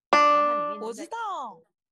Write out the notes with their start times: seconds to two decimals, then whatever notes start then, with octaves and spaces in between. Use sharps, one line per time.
0.13 D4